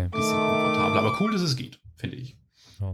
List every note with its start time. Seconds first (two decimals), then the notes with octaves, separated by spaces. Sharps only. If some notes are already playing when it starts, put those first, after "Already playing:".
0.14 D#3 A3 D6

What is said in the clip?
ein bisschen komfortabler. Aber cool, dass es geht, finde ich.